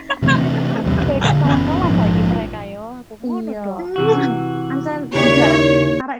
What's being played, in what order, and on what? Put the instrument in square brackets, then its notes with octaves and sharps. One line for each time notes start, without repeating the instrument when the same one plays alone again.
[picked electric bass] C3 E3 A3 C4
B1 E2 C3 G3
A#2 D3
F#1 E3 B3 C#4
A#1 G#2 F3
[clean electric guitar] C3 E3 F#4
[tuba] D#2 [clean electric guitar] C#3 E4 D5 [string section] C#5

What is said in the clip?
Kayak gak salah kelas saiki mereka yo. Aku ngono Iya. dong. Ancen Yo jujur arek